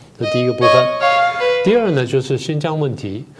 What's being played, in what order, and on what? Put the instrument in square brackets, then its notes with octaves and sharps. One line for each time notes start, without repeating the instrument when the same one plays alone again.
[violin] D#5
[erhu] C#5 [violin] D#5
[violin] C#5 [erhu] F5
[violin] B4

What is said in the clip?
这第一个部分。第二呢，就是新疆问题，